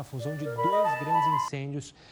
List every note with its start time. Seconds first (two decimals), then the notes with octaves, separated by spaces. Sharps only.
0.20 D5
0.45 A#4
0.57 B5
0.72 D#5
0.84 A5
1.13 B5
1.31 C6